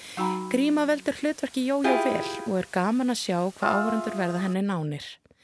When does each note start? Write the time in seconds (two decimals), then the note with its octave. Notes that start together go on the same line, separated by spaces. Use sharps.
0.17 F#3 D#4 F#4 G5 A#5 B5
1.84 E4 F4 G4 G#4
3.62 F4 G#4 E5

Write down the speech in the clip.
Gríma veldur hlutverki Jójó vel og er gaman að sjá hvað áhöröndur verða henni nánir.